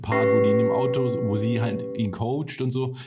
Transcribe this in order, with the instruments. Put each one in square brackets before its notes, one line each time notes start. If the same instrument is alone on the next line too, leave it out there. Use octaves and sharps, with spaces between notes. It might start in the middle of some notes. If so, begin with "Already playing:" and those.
[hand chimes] C#4 G4 B4 C#6 A#6 C7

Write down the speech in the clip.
Part, wo die in dem Auto, wo sie halt ihn coacht und so.